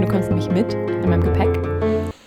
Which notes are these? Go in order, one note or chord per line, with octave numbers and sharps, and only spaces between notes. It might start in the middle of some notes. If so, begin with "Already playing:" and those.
Already playing: A2 G#3
F3
G#2 C4
F3
G#3
F3
F#2 D3
F2
E2 D3
F2
D3
D3
A3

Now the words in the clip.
Du kommst nämlich mit in meinem Gepäck.